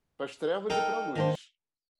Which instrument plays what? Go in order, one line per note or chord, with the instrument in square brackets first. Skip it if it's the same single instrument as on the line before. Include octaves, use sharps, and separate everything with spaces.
[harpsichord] D#4 A4 G5 [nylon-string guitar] A#4
[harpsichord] D#3 [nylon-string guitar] A#3 D4 C5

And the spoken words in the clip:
para as trevas e para a luz.